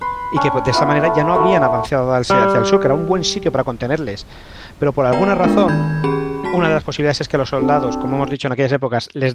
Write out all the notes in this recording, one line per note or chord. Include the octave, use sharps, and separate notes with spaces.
B4 B5 C6
C#4 D4 G5 C#6
B3 E4 F4 B4
A3 A5
A3 A#3 E4 F#4
G3
A#3 B3 B4 D5 G5 A#5
G#3 B3 D4 F4 A#4
D#3 B5 G6 G#6
C#4 G4 G#4 B5
G#3 F#4 A5 B6
C4 D4 F#4 A4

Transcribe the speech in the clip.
y que pues, de esa manera ya no habrían avanzado hacia el sur, que era un buen sitio para contenerles. Pero por alguna razón, una de las posibilidades es que los soldados, como hemos dicho en aquellas épocas, les